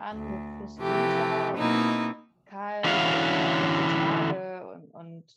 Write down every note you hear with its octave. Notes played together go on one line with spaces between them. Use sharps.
D2
C3 E3 F3 A3 G4
B2 A#3 C4 D#4 E4
D3 E3 C#4 E4 F#4 F5